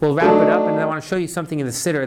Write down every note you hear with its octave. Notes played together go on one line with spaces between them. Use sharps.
F#3 A3 D4 D#4